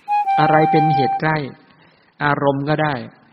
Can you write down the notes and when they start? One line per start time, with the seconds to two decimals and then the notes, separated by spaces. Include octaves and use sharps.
0.09 G#5
0.26 G5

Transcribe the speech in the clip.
อะไรเป็นเหตุใกล้อารมณ์ก็ได้